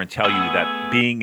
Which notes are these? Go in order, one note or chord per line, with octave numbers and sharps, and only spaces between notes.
A3 B3 G#4 F#5 E6